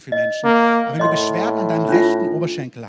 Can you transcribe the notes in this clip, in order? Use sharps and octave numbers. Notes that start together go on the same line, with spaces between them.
D#5
A#3
A2 D#5 C6
C#4 D4 F4